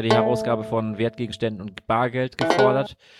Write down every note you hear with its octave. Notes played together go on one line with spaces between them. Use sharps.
A3
E3
F3
G#3